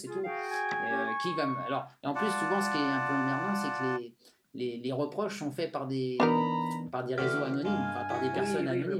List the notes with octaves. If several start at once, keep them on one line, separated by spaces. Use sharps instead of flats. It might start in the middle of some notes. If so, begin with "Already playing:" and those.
F4 G#4
F#4 G#4 F5 G5
G#5
C#4 G4 G#6
C#6
F4 D5 F#5 A5
E3 B3 D4 D#4 A#4 A#5 B5
D3 E3 A3 F#4 G4 F6
G2 G#3 A#3 G#5
E4 F#4